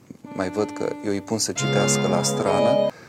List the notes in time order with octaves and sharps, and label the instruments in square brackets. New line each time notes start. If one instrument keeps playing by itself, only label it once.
[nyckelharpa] D4
[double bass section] C#3 G#3 B3 [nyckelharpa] F4 F5
[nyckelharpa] G#4 D#5 [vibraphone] D5 G#5 B5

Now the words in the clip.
mai văd că eu îi pun să citească la strană